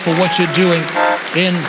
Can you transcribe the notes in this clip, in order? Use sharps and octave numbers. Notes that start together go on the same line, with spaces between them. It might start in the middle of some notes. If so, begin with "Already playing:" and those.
C4 A5
G#5
E5
D#4 C5 F5 A5